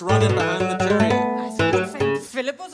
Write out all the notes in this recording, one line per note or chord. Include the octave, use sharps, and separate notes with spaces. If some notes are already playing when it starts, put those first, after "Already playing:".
A2
A2
B2
E3
F#3
F#3
G#3
A3
B3
E3
F#3
C#3